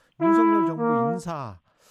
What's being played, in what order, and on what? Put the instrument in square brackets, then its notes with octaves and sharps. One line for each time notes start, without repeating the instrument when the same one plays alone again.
[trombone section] E4
A#3